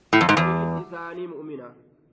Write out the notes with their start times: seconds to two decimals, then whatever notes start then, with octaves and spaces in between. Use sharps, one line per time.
0.13 A2
0.21 F2
0.29 G#2
0.37 E2